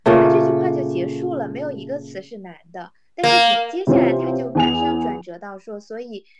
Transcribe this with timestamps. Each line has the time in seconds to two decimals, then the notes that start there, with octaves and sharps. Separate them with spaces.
0.06 A#2 C#3 A3
3.23 A#3
3.87 C3 E3 C4 C#4 F4
4.55 E2 G#5 F7